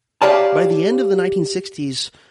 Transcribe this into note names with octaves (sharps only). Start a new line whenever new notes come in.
G4 C#5 D5 F5 A5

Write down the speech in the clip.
By the end of the 1960s,